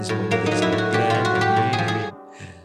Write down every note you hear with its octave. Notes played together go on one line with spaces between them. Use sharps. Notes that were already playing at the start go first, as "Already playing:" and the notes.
Already playing: F#3
A2
F#3 A#3
D#4
F#3
E4
A2
F#4
A2 G4
F#3 F4
F#4
A2
G4
A2
G#4
F3
G#4